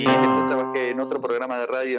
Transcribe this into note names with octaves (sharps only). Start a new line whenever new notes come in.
C3 C4